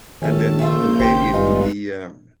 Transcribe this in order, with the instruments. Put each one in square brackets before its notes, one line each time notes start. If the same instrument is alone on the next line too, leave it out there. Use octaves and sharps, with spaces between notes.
[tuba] A#1 [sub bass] D#3 [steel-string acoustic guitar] A3 C#4 [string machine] A5
[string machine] C#3 A#3 G6 [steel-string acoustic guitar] A3 F4 E5
[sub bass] G#1 [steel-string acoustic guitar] G4 C5
[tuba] G2 [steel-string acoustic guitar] A#2 D#4 F4 [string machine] G#3 A3 B3